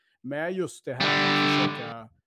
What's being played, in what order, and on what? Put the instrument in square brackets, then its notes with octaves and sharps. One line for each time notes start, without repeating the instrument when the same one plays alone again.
[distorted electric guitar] D3 G3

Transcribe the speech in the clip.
med just det här att försöka